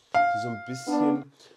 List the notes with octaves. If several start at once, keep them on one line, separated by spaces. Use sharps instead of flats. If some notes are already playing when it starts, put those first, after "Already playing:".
F5
B3 D4